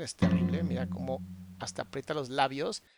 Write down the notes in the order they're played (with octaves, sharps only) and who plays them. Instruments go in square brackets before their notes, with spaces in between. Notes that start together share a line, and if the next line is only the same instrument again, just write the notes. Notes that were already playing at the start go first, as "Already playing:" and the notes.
[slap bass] F#2 F3